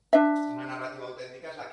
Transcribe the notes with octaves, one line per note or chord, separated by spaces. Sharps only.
D4 E5